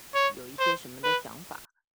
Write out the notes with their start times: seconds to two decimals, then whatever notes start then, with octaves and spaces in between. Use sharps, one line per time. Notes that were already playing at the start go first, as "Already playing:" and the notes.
0.15 C#5
0.59 C5
1.04 B4